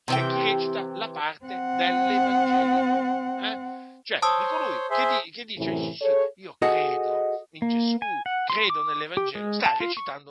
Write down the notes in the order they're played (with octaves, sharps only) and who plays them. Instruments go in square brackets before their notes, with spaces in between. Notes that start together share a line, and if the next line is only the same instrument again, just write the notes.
[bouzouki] C3 E3 G5
[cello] C4 F#5
[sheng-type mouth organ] C5 C#5 [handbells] A5 D#6 E6
[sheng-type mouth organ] G#4 C5 E5
[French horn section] F#2 A2 C3 E3
G#4 A4 C#5
[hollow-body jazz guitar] F#4 G#4 A4 [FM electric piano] D#5
[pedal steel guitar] A#3
G#5
F#5
C6
D6
G4
G#3
A5
F4
C#6